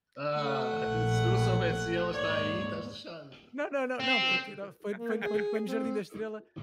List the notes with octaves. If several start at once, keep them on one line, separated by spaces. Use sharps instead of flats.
A3 F#5
A#1 B2
D#2 G#2 C#5 D5
C4
A#3
G#4
C4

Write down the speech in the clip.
Ah, se não soubesse ela está aí, estás achado. Não, não, não, não, porque foi, foi- foi- foi no Jardim da Estrela